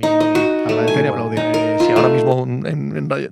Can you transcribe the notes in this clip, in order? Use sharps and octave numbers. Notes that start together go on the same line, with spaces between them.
D#4
D#5
F#4
A3
G#5
D#4
A#4
F4
A3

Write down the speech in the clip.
Y, Agradecer y, bueno, aplaudir. eh, si ahora mismo en,